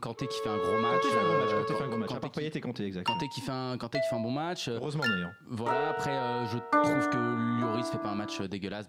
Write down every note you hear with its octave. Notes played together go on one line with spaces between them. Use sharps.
A4 C#5
A#5
E5
F6 A6 F7
A#4 E5 F#5
D4
E4